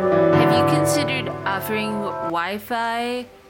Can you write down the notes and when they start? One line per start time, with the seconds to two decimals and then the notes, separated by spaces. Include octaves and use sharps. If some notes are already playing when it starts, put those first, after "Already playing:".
Already playing: F#3 E4 G4 B4 D5
0.12 E3
0.33 D3
0.54 D3
1.38 A3 E4 A4 C5 E5